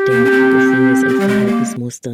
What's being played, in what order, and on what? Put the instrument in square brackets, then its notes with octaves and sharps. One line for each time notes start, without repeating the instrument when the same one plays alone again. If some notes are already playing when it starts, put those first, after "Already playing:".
Already playing: [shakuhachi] G4
[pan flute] A#3
C#4
C4
C4
G3
G#3
A#3